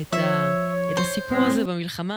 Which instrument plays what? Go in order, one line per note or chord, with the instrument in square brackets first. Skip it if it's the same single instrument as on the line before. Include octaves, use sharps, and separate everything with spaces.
[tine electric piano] F3 [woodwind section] C#5 [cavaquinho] E5
[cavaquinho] C5
[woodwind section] A2 F#3 G#3 [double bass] C4